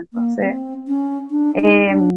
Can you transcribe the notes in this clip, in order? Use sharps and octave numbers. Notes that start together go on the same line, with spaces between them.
A#3
C4
C#4
D4
D#4
D4